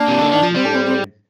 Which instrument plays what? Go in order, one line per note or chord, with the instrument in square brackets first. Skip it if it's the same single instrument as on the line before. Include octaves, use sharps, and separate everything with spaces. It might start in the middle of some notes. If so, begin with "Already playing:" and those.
Already playing: [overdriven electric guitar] A#3 [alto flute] D4
[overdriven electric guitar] C3
D3
D#3
F3
[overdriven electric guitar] G3 [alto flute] C4
[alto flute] D4
C4
C4